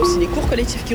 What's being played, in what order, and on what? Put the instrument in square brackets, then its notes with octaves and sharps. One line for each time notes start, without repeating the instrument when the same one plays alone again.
[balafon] F4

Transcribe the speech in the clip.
aussi les cours collectifs qui